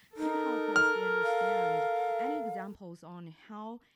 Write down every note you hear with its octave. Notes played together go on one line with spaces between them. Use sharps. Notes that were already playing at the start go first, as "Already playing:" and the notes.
D#4 A4 A#4
F6
F5